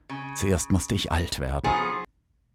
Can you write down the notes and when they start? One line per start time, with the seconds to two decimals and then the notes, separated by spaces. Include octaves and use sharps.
0.09 C#3
1.64 F3 F#3 B3 D#4 G#4